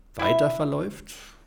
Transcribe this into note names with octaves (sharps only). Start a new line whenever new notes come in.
E4 E5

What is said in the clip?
weiter verläuft,